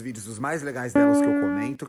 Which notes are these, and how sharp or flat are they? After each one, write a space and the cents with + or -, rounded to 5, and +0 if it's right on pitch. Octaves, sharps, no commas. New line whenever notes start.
D4 -45